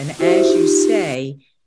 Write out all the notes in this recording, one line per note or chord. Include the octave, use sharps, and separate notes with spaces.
E4 F#4 G4 C5 E5
D#4 F4 G4